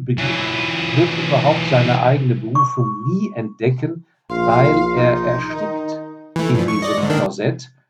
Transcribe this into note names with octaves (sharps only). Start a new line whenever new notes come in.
E3 F#3
C#6
A#1 F5 C6
D#4
D#3 D#5
E3 A3
G2 F3
C#6
D5 D#5
G#2 D3
D#3 A#3 D4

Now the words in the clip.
begibt, wird überhaupt seine eigene Berufung nie entdecken, weil er erstickt in diesem Korsett